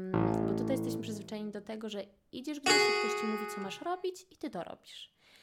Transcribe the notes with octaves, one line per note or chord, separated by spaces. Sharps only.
A1
F#4 G#4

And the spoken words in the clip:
bo tutaj jesteśmy przyzwyczajeni do tego, że idziesz gdzieś i ktoś ci mówi, co masz robić, i ty to robisz.